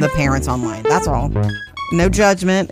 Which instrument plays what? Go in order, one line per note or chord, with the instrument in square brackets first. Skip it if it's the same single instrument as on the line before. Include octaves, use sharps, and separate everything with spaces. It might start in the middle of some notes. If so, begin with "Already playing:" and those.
[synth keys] C5
D2
E4
A4
G#1
G#2
G#6
C#6
A1
F6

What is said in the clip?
the parents online. That's all. No judgment.